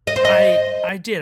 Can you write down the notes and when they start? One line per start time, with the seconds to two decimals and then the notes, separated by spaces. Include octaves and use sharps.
0.07 D#5
0.16 C5
0.25 D#5